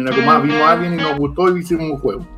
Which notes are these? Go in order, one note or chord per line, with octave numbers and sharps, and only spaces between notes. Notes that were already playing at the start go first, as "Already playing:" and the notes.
A#3
A#3
C#4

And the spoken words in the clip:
Era como, ah, vimos Alien y nos gustó y hicimos un juego.